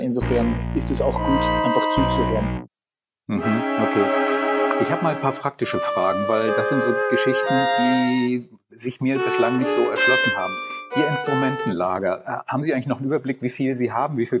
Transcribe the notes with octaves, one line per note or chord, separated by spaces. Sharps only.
A#1
D#4 C5 B5
B1
C#4 D#4 G#4 C#5 E5 G5
D5
G#4 C5
F5 A#5
F#4 A4
D4 G#4
C5
D6
B4 F#5
A4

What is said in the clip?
Insofern ist es auch gut, einfach zuzuhören. Mhm, okay. Ich habe mal ein paar praktische Fragen, weil das sind so Geschichten, die sich mir bislang nicht so erschlossen haben. Ihr Instrumentenlager, äh, haben Sie eigentlich noch einen Überblick, wie viel Sie haben, wie viel